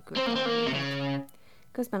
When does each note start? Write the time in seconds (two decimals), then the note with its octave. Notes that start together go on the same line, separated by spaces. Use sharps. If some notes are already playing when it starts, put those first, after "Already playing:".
0.16 C4
0.26 A#3
0.36 C4
0.46 A#3
0.67 C3
0.74 C#3